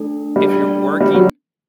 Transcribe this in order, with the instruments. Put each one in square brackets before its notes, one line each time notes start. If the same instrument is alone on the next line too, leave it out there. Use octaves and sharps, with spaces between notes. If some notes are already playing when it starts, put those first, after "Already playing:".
Already playing: [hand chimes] A3 D4 A4
[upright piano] G3
G3
F#3